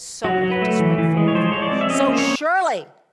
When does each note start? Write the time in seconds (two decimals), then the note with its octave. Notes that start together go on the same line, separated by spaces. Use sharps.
0.24 F#3 F#4
0.43 F#3
0.52 B4
0.62 A3
0.80 E3
0.98 E3
1.17 G#3
1.28 C#5
1.35 F3 C5
1.52 G#3 C#5
1.62 D5
1.72 C4
1.81 E5
1.90 C#4 D#5
2.08 A#3 C5
2.18 C#5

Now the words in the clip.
sown in it to spring forth, so surely